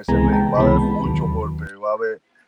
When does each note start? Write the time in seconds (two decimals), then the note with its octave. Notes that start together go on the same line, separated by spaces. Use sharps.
0.08 C#2 C3 E3 G#3 B3 G#5 A#5
0.33 G5 A5
0.57 C#2 C3 E3 G#3 B3 A5 B5
1.04 D#2 D#3 F#3